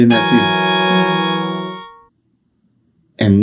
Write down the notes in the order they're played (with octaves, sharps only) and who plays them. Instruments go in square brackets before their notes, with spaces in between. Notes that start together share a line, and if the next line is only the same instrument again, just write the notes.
[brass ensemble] E3 F#3 [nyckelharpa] A#4 C#6 [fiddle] G#5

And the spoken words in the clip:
in that tomb. And